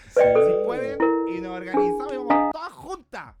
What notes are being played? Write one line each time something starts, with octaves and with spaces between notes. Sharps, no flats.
B4 D5 D#5 G5
A4
E4 A#4
D4 G#4
D4 D#5 F5 A#5 D#6